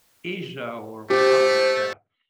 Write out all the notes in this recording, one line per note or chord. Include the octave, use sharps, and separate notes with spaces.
A3 G4 C5